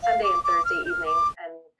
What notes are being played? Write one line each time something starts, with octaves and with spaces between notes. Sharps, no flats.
F5
D6
D6
F6
G6
F6
D6